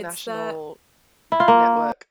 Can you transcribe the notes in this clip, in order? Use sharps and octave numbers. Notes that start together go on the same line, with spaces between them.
E4
F4
A#3